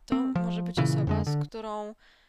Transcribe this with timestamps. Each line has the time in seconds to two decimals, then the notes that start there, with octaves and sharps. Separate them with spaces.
0.12 C4
0.35 F3
0.77 A#2 C#3 E3
1.07 F2 D3 G#3
1.27 D3